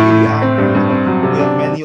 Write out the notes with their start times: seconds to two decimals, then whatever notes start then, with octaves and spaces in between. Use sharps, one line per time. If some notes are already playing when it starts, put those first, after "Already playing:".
Already playing: A2 E4
0.10 A2
0.25 A2
0.42 C4
0.58 G2
0.75 G2
0.90 C4
1.07 F#3
1.23 C3
1.39 D4